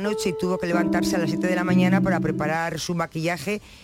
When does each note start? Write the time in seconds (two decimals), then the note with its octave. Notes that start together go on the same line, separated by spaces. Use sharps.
0.05 A4
0.73 G3 D#4 E4
1.69 C3 F#3